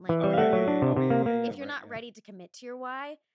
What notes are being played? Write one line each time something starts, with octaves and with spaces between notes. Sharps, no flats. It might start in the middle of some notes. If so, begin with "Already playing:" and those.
E3
G3
F5
A3 F#5
F#3
D4
C3
C3
A#3
A#3